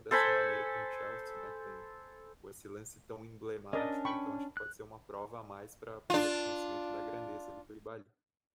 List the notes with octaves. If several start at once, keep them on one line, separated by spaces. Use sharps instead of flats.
A4 C5 G#5 B5
C#4 D4 A#4 D5 D#5
G5 B5 C#6
F#6
D4 F4